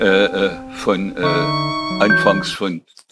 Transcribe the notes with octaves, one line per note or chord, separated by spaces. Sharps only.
C4
D3 D#4 E5 C#6
F#3
E3 F#3 G6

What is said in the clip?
äh, äh, von äh, anfangs von